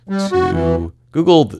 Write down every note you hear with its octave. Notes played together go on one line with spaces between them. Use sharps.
G3
F#4
E3